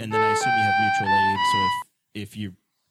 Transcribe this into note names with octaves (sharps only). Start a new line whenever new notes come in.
A4
G5
A5
B5